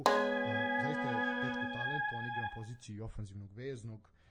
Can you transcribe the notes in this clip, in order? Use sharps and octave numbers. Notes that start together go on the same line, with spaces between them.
G#3 B3 C#5 G#5